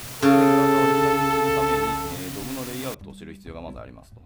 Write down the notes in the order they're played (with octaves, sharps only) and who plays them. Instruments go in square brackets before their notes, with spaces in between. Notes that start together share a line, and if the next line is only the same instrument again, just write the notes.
[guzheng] C#3 [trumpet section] A4